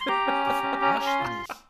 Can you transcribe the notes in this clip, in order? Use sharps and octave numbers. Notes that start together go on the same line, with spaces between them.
C6
G4 A#5
C#4
G4
C#4
C#4 A#5
A#5
C#4
C6
F4